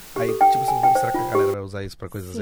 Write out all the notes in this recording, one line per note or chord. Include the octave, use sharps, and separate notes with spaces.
G4
A4
G5
G#5
G5
C5
F4
G4